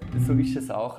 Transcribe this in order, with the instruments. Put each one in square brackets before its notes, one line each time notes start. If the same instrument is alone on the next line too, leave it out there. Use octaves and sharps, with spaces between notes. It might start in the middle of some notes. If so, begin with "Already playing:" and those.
[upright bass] F3
B2
C4